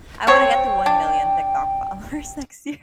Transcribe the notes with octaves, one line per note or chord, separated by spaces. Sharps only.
A3 C4 C#5 G5
D4